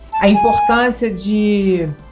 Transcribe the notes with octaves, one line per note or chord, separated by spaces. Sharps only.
A5
G#5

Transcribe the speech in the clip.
A importância de